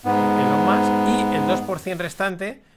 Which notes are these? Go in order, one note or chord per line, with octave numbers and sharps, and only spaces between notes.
G#2 B3